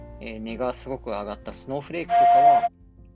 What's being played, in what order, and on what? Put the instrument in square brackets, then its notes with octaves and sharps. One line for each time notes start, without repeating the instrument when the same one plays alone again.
[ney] F5